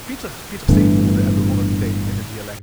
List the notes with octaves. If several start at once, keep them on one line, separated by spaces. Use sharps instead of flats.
G1 A2 D3 E3